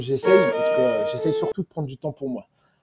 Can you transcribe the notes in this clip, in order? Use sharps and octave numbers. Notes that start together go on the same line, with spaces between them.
A#4 C#5
A#4 D#5
A4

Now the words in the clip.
J'essaye parce que j'essaye surtout de prendre du temps pour moi.